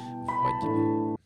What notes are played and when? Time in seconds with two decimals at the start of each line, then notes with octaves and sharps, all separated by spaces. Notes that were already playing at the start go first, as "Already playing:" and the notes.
Already playing: B2 G3 E4 G5 A5
0.28 B5
0.45 A5
0.61 A2 E3 A3 D4